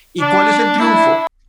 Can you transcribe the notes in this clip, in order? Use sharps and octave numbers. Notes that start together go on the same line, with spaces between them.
D4
E4